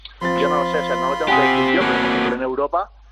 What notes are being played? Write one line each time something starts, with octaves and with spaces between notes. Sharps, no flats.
F3 C4 F4 B5 C6 A6
C4 G4 F#5 G#5 D#6
A#3 C4 D4 F#4 B4 C#5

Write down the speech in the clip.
Yo no lo sé, o sea, no lo tengo que decir yo, pero por ejemplo en Europa